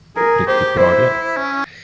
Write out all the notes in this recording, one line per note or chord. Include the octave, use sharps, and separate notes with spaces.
G#4 A#4
G4 C5
E4 C5
C#4